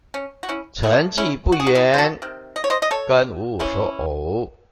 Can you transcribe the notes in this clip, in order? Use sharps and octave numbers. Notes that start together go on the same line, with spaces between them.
C#4
F#4
C#4 E4
D#3 A3 E4 G#4
C#4 E4
F#4
G#4
D#4 F#4
E4 G#4
C5
F#4 A4
C3 D#3
D#5
C#5
C5 D#5
D#5
A4 C#5
C3 E3 G#3 C#4 E4